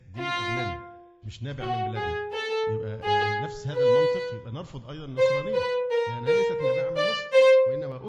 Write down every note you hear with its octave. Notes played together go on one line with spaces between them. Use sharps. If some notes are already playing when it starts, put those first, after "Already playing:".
F4
F#4
G#4
A4
G#4
B4
C5
B4
A#4
A#4
C5
D5
C5